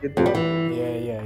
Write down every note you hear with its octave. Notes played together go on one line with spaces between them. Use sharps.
F2
G3
E3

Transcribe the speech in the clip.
gitu loh Iya iya